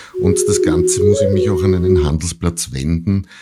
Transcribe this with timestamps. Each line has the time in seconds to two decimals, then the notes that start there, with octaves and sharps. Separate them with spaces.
0.14 F#4
0.24 G#4
0.34 F#4
0.44 G#4
0.54 F#4
0.63 D#4
0.73 F#4
0.84 F#4
0.99 G#4
1.13 C#5
1.23 B4
1.33 F#4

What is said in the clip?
und das Ganze muss ich mich auch an einen Handelsplatz wenden,